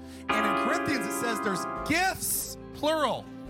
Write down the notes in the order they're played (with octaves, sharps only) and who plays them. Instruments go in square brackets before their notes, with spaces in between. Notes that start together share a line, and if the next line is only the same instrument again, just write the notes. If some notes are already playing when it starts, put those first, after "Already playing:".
[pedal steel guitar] C#4 E4 F4 G4 G#4